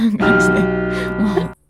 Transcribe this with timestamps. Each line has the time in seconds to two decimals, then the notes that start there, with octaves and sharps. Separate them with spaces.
0.20 B1 D#4 G4 F6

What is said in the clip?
感じで、もう